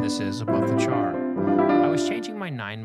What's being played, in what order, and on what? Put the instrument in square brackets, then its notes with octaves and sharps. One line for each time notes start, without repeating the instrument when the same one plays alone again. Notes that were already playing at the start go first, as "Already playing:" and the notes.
Already playing: [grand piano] B3 D4
A2 G3 C4 E4
C4 E4
E4 G4
D4 F4
C4
G2 E3 G3
D4 F4
E4 G4
D4 F4